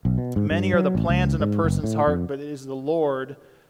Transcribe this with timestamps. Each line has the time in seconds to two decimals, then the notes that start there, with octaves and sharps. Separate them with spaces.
0.05 B1
0.18 B2
0.36 G#2
0.51 G2
0.73 F#3
0.95 A1
1.09 C#2
1.40 G#2
1.64 F#1
1.84 A2
2.07 F2